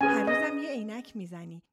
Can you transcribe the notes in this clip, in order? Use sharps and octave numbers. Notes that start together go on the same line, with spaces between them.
C#4 G#4 B4 G#5
D#5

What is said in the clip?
هر روزم یه عینک می‌زنی.